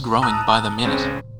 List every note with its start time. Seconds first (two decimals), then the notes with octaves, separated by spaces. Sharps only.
0.22 A5 A#5 D#6 E6 F#6
0.85 C#2 C#3 C4